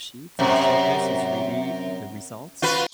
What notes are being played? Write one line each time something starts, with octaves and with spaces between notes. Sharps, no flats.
F#2 C3
F4 F#4 B4